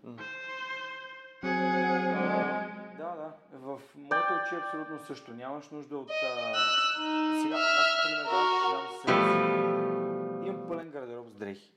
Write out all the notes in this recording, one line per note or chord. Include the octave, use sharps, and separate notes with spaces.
C5
F#3 C4 G#4 F#5
G#3
D5 G5
D#5
E6 F#6
D#4
E5 F6
F#4 A#4
B2 E3 F3 G3 A3